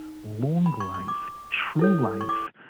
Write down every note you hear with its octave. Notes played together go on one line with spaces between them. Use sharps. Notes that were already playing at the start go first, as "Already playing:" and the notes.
Already playing: D#4
B5
C#6
C#6
D6
E4 A4 C#5
C#6
D6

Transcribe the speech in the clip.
long life, true life,